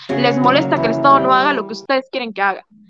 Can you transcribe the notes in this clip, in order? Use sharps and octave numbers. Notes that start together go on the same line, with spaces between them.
C#3 F#4 G#4
F#3 A#3
E3
G3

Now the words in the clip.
les molesta que el Estado no haga lo que ustedes quieren que haga.